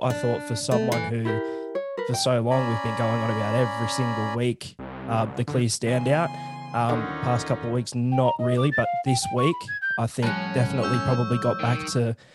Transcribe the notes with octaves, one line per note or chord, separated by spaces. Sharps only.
D4
A3
E3
E4 G4 A#4
C#5
A#4 B4
G5
C#4 D5 G#5 A#5 B5
C2
D3
C#3 E3 B3 G#5 C6
D#2 D3 D#3 C#4 D#4 F4 F#5
G5
A#5
D#5
D6
A6
F5
G5
G5
C#6
B5
G#6
G6
A2 F3 G3 C#4 F#5 A5
C#6 E6 G6
D#3